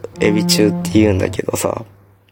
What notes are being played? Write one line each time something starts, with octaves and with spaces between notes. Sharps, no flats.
F3
F#2